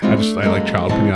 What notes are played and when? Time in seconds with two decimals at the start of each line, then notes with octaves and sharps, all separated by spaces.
0.02 G3 G#3 C4 E4 F4 G4
0.18 A3 D4
0.43 F#2 G#3 A#3 A4
0.89 B2 E3 F#3 G#3 C4 A5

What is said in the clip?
I just I like child pinata.